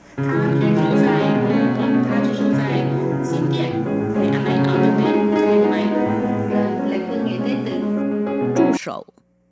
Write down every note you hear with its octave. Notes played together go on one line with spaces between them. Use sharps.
C#3
E3 G#3
C#3
E3 G#3
D#3
G#3 C#4 G#4
D#3
G#3 C#4 G#4
B2
A3 C#4
B2
A3 C#4
B2
G#3 C#4
B2
G#3 C#4
C#3
F#3 B3 E4 G#4
C#3
F#3 B3 E4 G#4
C#3
E3 B3
C#3
E3 B3
A2
G#3 C#4 G#4
A2
G#3 C#4 G#4
C#3
F#3 A3 C#4
C#3
F#3 A3 C#4
G#3
D#4 G#4
G#3
D#4 G#4
G#3
B3 D#4
G#3
B3 D#4
A2
G#3 B3
A2
G#3 B3
F#3
A3 C#4
F#3
A3 C#4
B2
G#3 C#4
B2
G#3 C#4
G#3
C#4 G#4
G#3
C#4 G#4
B2
F#3 C#4 E4